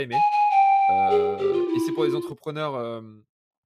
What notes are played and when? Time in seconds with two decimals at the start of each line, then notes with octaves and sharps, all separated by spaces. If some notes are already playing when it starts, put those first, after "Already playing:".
0.13 G#5
0.32 G#5
0.51 G5
1.10 G#4
1.39 G4
1.53 F4
1.68 E4
1.96 F4